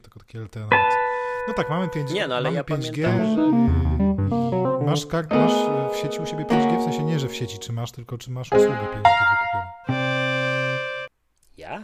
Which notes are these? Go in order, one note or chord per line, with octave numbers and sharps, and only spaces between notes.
B4 A5
A#2
A3
D#4
A#3
E2
D#2
G3
G2
A#3
F#3
C4
D3
A3 B3 G#4 A#4 D#5
A#3 C#4 F#4
G#3 C4 G#4
F5 A#5
C3 C5 D5